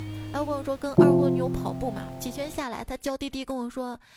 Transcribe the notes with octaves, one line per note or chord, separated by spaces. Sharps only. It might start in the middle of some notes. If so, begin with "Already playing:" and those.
Already playing: G#2
C3 F3 C4 F4